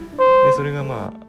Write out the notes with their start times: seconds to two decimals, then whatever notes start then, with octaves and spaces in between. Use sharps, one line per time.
0.19 C5